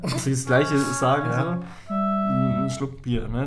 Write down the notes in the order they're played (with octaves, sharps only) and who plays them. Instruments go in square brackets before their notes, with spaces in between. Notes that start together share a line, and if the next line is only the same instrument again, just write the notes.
[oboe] C#4
[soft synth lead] G3 [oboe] E5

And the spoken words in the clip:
Dass wir das Gleiche sagen, Ja. so. Ein Schluck Bier, ne?